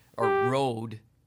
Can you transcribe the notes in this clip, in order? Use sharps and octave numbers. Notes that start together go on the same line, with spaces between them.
G4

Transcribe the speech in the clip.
or rode